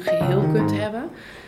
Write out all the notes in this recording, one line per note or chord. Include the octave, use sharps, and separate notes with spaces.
D#5
C#2
D#3
G#2